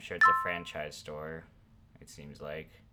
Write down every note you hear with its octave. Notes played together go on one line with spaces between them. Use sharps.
C6 E6 A6